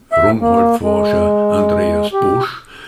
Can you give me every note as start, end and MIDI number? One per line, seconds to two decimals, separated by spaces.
0.12 0.30 76
0.41 0.76 58
0.83 2.07 56
2.13 2.43 67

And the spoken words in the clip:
Rungholt-Forscher Andreas Busch.